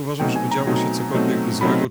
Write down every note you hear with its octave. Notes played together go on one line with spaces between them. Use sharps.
B2 F#3 A3 C4 D#4 G5
G#5
A#5
B2 F#3 A3 C4 D#4
B2 F#3 A3 C4 D#4
B2 F#3 A3 C4 D#4 B5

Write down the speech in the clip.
uważam, żeby działo się cokolwiek złego